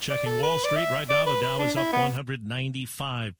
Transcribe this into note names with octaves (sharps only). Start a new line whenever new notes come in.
D5
A4
B4
D5
E5
D5
B4
B4
D4
E4
B3